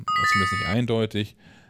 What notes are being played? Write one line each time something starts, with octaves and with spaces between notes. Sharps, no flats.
D#6
B6
A6
C#7